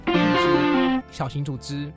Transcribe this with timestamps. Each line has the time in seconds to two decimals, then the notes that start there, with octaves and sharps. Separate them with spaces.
0.08 F4
0.14 F3 D4
0.34 F4
0.45 F4
0.54 D4
0.74 C4